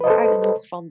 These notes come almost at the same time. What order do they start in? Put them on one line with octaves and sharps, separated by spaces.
B4 D#5 C5 A4